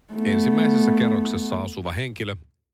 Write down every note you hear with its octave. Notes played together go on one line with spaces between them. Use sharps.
A3 B3